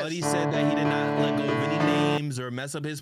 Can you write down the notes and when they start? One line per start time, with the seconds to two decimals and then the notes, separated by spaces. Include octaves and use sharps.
0.22 A2 D3
0.53 D3 A3 D4
0.85 A2
1.17 A3 D4
1.48 A2 D3
1.80 F3 D4